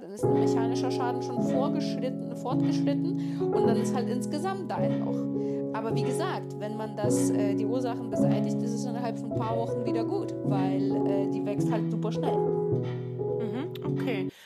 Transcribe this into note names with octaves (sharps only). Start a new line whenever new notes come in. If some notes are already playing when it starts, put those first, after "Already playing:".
B4
B2 F#3 C#4 G#4
E3 G#3 C#4 E5
C#5
E5
C#3 E3 C#4
F#4
G#4
B2 G#3 B3 B4
C#3 G#3 B3 C#5
B4
G#4
C#3 F#3 C#4 G#4
B2 F#3 C#4 B4
E5
C#3 G#3 C#4 C#5
B2 B3 E5
E5
C#5
B4
E4
C#3 F#3 B3
G#4
F#4
E3 B3
B4
G#4
F#4
G#4
B2 B3
G#4
B4
C#3 F#3 B3